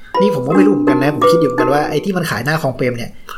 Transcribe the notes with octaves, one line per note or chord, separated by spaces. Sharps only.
F4 B4 B5
D4 F#4 A#4
D#4 F#4 A#4
F4 B4 D6
D#4 F#4 A#4